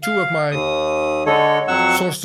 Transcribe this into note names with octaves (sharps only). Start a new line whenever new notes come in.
F5
D#2 D#6
D3 G#3 A4 C#5
F2 F#3 F#5 C#6 E6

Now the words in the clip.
two of my sources